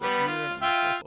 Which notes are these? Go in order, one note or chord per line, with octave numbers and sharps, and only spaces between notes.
G3 B3 B4
F4
F4 E5 G5